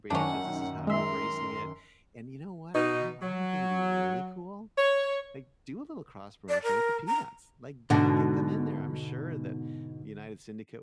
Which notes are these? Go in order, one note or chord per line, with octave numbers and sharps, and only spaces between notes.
F#2 D#3 C#4 D4 F#5
G#3 A#4 E5 C6
B2 D#4
F#3
C#5
D5
A#4
A#5
G#2 B2 D3 F#4